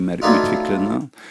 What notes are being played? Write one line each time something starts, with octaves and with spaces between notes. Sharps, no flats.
F#3 A3 B3 D4 D#4 F4